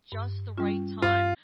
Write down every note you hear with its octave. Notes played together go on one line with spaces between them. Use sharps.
G2
G3 C#4 F4
G2 F4